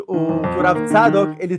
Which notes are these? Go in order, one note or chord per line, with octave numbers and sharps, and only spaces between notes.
D#3
F2
F2
D#3
A#3
D#3
D#3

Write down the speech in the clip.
o, o, que o Rav Tzadok ele